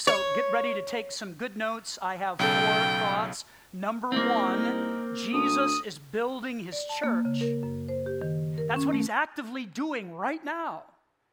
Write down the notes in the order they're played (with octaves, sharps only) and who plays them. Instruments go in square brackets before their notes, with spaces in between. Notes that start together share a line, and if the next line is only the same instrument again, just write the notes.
[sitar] C#5
[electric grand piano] B1 C#3 A4 [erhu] G5
[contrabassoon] C2 [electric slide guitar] A#3 C4 [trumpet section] D#4 A#4
[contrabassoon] D2 [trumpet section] D#6
[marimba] D5
A5
A#3
C#3
A#4
F#2
C5
G4
D#3
A#4
C#4
A3